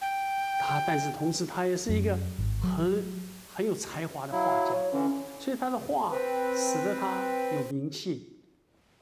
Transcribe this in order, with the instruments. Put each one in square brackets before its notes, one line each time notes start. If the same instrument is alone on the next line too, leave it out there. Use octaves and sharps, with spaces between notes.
[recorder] G5
[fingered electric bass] F#2
G#1
F#3
[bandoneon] F#3 E4 [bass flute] F5
[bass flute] C#5
[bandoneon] D3 E3 [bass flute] C#4
[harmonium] C4 B4